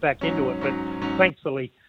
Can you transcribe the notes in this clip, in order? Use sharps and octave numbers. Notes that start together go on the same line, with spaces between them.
G#2 F#3 C#4
G#2 F#3 C#4
G#2 F#3 C#4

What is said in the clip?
back into it. But thankfully,